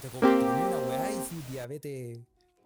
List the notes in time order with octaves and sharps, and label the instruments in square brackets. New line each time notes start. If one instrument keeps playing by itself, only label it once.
[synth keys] A#3 C4 G4